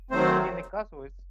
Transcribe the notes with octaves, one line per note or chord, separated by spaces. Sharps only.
D#3 F#3 A3 C4 C5